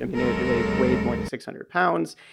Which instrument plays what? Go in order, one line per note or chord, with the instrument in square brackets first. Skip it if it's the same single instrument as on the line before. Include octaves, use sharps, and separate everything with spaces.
[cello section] D#2 C#3 F#3 G#3 A4 A#4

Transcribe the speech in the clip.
I mean, it, they weighed more than 600 pounds,